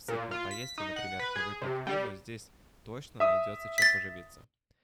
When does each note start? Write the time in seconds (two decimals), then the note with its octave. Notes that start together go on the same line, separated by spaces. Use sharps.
0.08 A#2
0.31 F4
0.51 B6
0.78 D#4
0.96 F#5
1.19 B4
1.36 G#4
1.62 C3
1.87 G3
3.20 E5 D#6
3.78 A6 B6